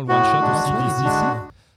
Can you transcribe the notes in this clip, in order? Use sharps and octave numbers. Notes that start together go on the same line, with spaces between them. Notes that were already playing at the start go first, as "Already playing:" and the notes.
A2 F#4
G#3 D4
A2
G#3 D4